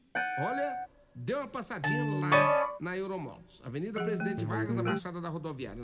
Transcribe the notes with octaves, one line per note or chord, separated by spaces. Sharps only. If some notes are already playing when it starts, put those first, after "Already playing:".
F#5 G6 A6 D7 D#7
D3 A5
C#4 D5 D#5 A5 B5 C#6
F3 G#4 F#5
A3
A2
A#2
G3 A3 G4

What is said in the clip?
Olha, dê uma passadinha lá na Euromotos. Avenida Presidente Vargas, na Baixada da Rodoviária.